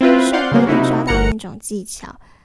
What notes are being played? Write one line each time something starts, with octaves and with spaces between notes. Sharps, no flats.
C4 E4 F4 B4
D5 F5 F#5 C6 G6
C#3 F#3 A#3 B3
C3 D#4 E4 F#4
G1 A#4 F#5 A#5 C#7